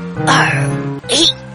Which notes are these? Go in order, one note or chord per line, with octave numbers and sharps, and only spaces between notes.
D#3
C#3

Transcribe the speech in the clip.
二、一、